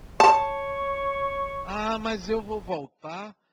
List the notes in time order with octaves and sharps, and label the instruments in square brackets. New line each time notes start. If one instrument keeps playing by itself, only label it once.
[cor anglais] C#5 [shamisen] A5